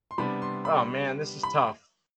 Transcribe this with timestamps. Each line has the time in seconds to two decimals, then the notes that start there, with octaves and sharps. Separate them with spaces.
0.11 C6
0.18 C3 G3 B3 D4 B5
0.42 C6
0.65 B5
1.43 B5